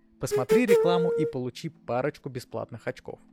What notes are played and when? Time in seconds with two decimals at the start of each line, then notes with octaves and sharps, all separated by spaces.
0.31 G#4
0.49 A4
0.69 A#4
0.76 A4
0.83 A#4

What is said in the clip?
Посмотри рекламу и получи парочку бесплатных очков.